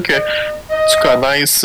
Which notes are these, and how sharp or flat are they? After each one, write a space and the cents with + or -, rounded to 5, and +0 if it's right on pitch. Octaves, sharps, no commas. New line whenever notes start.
D#5 -40
D#5 +10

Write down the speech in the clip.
que tu connaisses